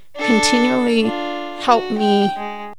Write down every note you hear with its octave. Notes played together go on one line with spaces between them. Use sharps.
D4 A4
D4 F4
F#4
G5
G#3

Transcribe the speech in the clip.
continually help me